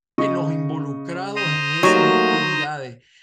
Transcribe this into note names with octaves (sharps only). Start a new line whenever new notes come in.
C#3 D#5 C#6
C5 A#5 D#6
F#3 A3 A#3 D#4 F#4 G4